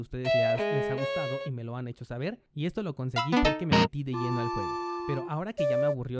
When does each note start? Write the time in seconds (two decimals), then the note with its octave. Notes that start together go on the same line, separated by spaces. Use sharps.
0.25 E5
0.57 G#3
0.99 C#5
3.16 F5 B5 E6
3.32 B3 D4
3.45 D#4 A4 D#5
3.72 F2 G#3 A#4
4.14 F4 A5 D6
5.58 D5